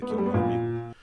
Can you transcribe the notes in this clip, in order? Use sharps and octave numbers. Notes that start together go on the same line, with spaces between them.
B3
A3
G3
B3
A#2